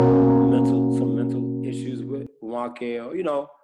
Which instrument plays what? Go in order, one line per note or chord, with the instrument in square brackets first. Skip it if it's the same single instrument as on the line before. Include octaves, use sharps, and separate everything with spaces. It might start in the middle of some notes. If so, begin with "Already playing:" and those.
Already playing: [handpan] B2 A#3 C#4 F#4 A#4